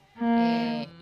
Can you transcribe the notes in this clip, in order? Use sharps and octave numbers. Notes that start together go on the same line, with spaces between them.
A#3